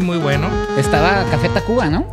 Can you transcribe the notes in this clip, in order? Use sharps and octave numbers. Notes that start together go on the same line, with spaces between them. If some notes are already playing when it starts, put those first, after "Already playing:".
E4
G#3 F#4
F#4
G#4
G#3
G#4
A#2 A#4